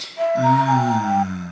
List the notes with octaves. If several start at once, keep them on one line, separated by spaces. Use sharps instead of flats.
E5
A#5
G#5
G5
G5